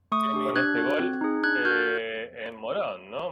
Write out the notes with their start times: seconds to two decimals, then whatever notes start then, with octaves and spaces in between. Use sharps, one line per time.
0.12 A3 C#6 D#6
0.33 D4 G4
0.56 D4 F#6 G#6
0.78 F#4 A4
0.99 C4
1.21 D#4 G#4
1.43 D4 F#6 G#6
1.65 F#4 A4 F6 G6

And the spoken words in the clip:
Tremendo. con este gol eh, en Morón, ¿no?